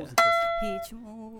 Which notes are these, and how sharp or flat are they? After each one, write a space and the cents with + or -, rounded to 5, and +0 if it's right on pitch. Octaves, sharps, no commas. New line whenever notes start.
E5 +45